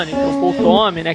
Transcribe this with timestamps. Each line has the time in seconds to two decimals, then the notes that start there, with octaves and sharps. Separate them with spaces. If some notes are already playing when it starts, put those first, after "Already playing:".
0.12 C#4
0.59 A3